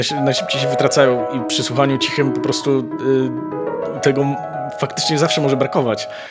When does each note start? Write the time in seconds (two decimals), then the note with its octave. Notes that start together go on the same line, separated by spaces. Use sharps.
0.09 G#5
0.17 D#5 F#5
0.37 C#5 E5
0.53 C#5
0.58 B4 D#5
0.71 F#5
0.78 C#5 E5
0.90 C#5
0.98 B4 D#5
1.19 E4
1.39 D#4
1.59 D#4
1.79 E4
2.00 E4
2.19 D#4 F#4
2.40 E4
2.61 D#4
2.91 E4
3.21 D#4
3.37 E4
3.51 G#4 B4
3.67 A#4 C#5
3.82 C#5 E5
3.97 F#5
4.02 C#5 E5
4.22 G#5
4.32 F#5
4.43 E5
4.53 D#5 F#5
5.03 E5 G#5
5.24 D#5 F#5
5.44 C#5 E5